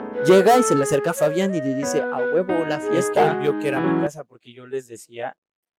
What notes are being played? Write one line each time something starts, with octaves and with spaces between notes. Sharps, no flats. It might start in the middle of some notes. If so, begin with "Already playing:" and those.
Already playing: G#3 A3 B3 C#4 D#4
B4
A4
G#4
B4
C#5
D#5
B3 C#5
B4
B4
D#4
G#4
G#3 F#4
D#4
E3
F#3 C#4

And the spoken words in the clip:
Llega y se le acerca a Fabián y le dice, a huevo, la Es que él fiesta. vio que era mi casa porque yo les decía,